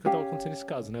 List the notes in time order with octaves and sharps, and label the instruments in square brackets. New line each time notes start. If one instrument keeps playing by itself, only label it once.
[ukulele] C#4 G4 C#5 F5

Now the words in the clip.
que eu tava acontecendo nesse caso, né?